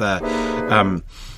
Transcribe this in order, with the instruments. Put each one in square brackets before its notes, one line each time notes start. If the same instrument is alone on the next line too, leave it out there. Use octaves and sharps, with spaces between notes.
[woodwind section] D3 G#4 B4 [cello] A#3 D#4 [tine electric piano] G4 C5 E5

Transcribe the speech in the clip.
Uh, um,